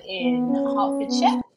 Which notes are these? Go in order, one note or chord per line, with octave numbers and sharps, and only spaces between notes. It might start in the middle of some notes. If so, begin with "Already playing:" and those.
B3
C#4
B3